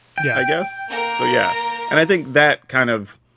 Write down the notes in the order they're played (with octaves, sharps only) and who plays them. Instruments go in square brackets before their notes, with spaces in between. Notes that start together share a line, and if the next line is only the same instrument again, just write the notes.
[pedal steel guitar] G5
[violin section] A#3 A#4 A#5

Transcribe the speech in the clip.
Yeah. I guess. So yeah, and I think that kind of